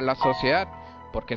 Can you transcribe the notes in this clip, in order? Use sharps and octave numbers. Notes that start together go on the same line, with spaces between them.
E5 F#5 A#5 C6